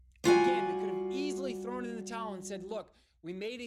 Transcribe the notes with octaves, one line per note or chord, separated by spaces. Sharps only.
G3 F4 F#4 G#5